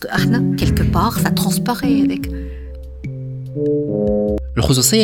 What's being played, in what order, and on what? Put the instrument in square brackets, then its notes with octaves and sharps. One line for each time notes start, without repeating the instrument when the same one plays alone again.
[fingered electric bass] C#3 F#3
A#1 D#2 B2 G#3
E3 F#3 G3
F3 C#4
[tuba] D3
G#2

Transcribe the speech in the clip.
que إحنا quelque part ça transparaît هذاك الخصوصية